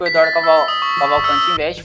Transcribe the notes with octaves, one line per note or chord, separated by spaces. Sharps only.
B6
A6
E6
D#6
C#6
C#6
E6